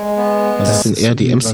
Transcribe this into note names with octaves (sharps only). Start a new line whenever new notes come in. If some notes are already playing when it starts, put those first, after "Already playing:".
Already playing: G#3
B3
G#3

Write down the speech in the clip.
Das, Das sind eher die MCs.